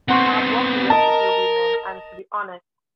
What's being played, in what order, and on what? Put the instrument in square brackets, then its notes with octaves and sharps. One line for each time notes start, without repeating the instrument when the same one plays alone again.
[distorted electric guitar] B3 C4 [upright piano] F#5 C6 C#6
[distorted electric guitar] A#4 [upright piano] D#5 A5